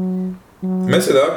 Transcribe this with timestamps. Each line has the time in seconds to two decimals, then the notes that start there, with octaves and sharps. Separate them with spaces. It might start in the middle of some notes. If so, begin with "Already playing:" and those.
Already playing: F#3
0.63 F#3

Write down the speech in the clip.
Mesela